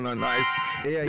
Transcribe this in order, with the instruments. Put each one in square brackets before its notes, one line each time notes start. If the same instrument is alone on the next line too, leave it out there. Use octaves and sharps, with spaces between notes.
[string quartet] F#5 G5 A#5 C6 E6 F6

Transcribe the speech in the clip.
no, no, es, He ahí.